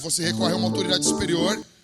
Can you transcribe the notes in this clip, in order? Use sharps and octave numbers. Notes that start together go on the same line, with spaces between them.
A2
A3 D4 A4
A2
A3 D4 A4
D3
A3 D#4 G4
D3
A3 D#4 G4